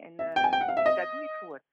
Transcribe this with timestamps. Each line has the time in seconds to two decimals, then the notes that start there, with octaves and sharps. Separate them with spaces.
0.19 E5
0.36 G5
0.44 G#5
0.53 G5
0.61 F#5
0.68 F5
0.77 E5
0.86 D#5